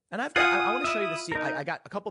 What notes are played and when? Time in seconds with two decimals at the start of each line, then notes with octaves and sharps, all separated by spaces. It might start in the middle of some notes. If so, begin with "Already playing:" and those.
0.36 F4 F#5 G#5 D#6
0.84 E4 E5
1.32 D#4 A#4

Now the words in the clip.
And I've got, I, I want to show you the, I, I got a couple